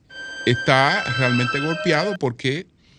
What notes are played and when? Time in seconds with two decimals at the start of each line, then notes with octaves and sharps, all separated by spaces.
0.12 G6
0.98 E6
1.71 D#5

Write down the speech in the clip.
está realmente golpeado porque